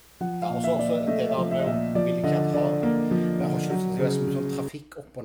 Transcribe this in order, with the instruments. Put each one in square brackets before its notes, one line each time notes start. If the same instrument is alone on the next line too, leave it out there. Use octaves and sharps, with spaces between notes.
[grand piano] F3 F#5
F5
A#2
E5
A#2 D5
D#5
A3 D#5
E5
F3
E5
D#5
A#2 E5
D#5
F3 D5
D3 D#5
D3 D5
A#3
F3
D3
F#3
C#3
C#3